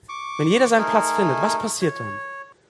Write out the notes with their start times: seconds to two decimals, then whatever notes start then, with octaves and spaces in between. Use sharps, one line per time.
0.09 C#6 D6
0.78 A3 D#4 G#4 A#4
1.81 C#5